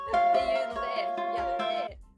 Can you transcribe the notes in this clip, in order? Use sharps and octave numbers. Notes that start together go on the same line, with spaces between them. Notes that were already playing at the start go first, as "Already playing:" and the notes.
Already playing: C#5
F4 F5
F4 E5
A#4
C#5
F4
F4
A#4
F4 E5 G5